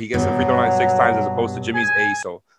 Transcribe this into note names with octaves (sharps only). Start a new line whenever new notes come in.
G2 B2 F#3
G#5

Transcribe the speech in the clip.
He gets the free throw line six times as opposed to Jimmy's eight. So